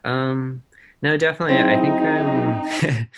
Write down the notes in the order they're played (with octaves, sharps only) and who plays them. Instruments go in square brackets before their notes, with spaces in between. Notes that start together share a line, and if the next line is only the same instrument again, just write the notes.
[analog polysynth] F#3 E4 G#4 [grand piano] C4 [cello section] D#4 [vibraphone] G5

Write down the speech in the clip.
Um, no, definitely. I think I'm